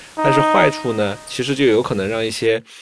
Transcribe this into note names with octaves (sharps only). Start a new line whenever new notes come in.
D#4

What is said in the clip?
但是坏处呢，其实就有可能让一些